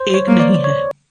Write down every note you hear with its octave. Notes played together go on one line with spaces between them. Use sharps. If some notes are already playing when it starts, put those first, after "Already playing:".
Already playing: C5
C#5
A#3
D5
C#5